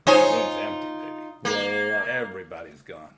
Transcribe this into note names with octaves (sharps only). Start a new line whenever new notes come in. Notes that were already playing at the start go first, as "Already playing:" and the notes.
D#4 F4 C5 C#5 D#5 G#5
A#3